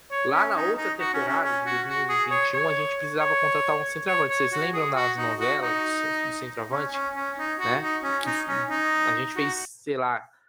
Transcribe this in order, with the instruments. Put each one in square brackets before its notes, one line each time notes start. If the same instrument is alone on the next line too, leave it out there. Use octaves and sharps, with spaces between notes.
[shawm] C#5
C#4
D#4
D#4
F#4
C#4
C#4
C#4
F#4
F#4
G#4
C#5
C#5
C#5
C#5
C#5
F#4
G#4
F#4
D#4
F#4
D#4
C#4
C#4
C#4
D#4
F#4
D#4
C#4
D#4
C#4
D#4
F#4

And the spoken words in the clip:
lá na outra temporada de 2021 a gente precisava contratar um centroavante. Vocês lembram das novelas do centroavante? Né? Que a gente fez, sei lá,